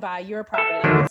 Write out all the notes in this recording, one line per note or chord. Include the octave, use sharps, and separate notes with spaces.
A4 E5
E2 D3 D#3 F#3